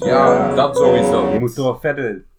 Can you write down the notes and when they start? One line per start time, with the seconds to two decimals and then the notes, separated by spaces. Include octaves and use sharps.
0.01 E2 C#3 F#3 B4
0.27 B4
0.51 C#5
0.76 E2 C#3 F#3 B4
1.14 C#5